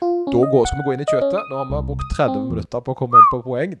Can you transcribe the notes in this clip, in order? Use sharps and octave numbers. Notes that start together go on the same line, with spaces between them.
F4
C#4
D#5
F#5
D#5
C#4
D#6
C2
D#6
C4
E2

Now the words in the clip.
Da går, skal vi gå inn i kjøttet. Nå har vi brukt 30 minutter på å komme inn på poeng.